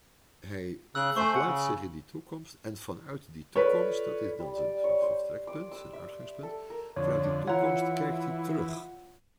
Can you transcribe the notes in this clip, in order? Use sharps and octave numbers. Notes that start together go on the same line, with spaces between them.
C#3 E6 F#6 F#7
A3 C5 G#5 C#6
F#5
C#3
F4 A4 B4 C#5 D5
G3
D5
C#5
C5
D6
E6
E5
A4
A#4
F2 D3 C#5
E3 F4 C#5 F#5 A#5